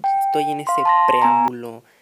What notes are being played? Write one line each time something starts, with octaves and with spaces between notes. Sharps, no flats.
G5
F5 C6
A5 C6 A#6
B3 G#5 A#5